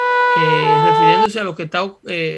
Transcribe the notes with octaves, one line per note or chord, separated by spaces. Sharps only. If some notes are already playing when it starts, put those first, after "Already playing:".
Already playing: B4
A4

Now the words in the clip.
eh, refiriéndose a lo que está